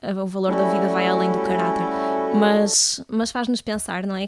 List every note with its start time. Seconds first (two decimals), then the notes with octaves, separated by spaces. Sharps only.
0.48 G3 A3 C#4 E4 F#4 A4